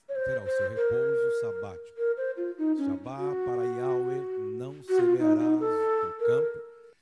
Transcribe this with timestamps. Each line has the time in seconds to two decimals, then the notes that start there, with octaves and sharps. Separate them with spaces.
0.09 C#5
0.15 C5
0.46 C5
0.76 A#4
1.97 A#4
2.17 C5
2.37 F4
2.58 D#4
2.78 C#4
3.18 F#4
4.88 F#4
4.99 F4
5.19 D#4
5.40 D#4
5.60 A4
6.20 A#4